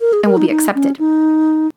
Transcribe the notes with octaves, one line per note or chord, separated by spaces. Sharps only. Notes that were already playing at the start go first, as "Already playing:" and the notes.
A#4
G#4
A#4
D#4
D#4
C#4
D#4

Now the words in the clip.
and will be accepted.